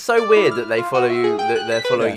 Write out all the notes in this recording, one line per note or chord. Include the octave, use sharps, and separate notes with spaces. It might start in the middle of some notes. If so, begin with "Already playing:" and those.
D5
E4
F6
F4
F#4
E5
G#4
G5
F#6
B6
B4